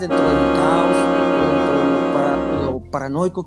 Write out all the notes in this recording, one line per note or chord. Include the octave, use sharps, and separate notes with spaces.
F3 F#3 A#3 C#4 D#4